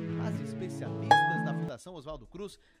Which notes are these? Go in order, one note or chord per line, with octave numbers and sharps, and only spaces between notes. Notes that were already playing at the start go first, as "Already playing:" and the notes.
Already playing: G#2 E3 G#3
A2
C#3
C#3
E3
D3 G#5
A3